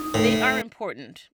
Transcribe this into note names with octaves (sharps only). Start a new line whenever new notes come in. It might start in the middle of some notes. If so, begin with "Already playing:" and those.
Already playing: D#4
A2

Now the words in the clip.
they are important.